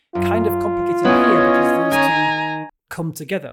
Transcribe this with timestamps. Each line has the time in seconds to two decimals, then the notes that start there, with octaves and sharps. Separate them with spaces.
0.15 F#2 F4
1.04 B3 C#4 E4 C#5 D#5
1.92 D#3 G#5 A#5